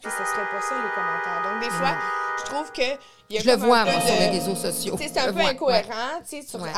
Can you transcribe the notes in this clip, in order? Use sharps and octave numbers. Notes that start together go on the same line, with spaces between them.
G4 G#4 A#4 B4 D#5
A1 C#3 F3 A#3 D#5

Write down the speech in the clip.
puis ce serait pas ça les commentaires. Donc, des fois, je trouve que. Y a je le vois, moi, sur les réseaux sociaux. C'est un peu incohérent, tu sais,